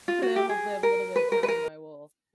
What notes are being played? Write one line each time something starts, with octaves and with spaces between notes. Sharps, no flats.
F4
F#4
G4
G#4
A#4
B4
A#4
B4
A#4